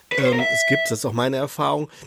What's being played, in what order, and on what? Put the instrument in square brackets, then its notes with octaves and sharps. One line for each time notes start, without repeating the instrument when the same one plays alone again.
[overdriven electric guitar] B4
C#5
C5
A#4
E5